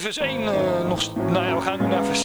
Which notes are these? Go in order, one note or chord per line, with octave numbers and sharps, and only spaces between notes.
G#1
F#2 D#3 A3 D#4
A1
A2 F#3 C#4
F#2
C#3 G#3 B3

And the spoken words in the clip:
vers 1 uh, nog. Nou ja, we gaan nu naar vers